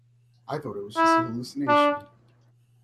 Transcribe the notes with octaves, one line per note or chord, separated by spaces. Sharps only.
E4
D4